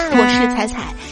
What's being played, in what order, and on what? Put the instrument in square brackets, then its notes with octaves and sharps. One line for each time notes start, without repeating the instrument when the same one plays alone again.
[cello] B3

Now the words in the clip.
我是彩彩。